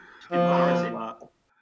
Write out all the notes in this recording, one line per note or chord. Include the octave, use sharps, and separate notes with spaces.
F3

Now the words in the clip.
It's embarrassing. that.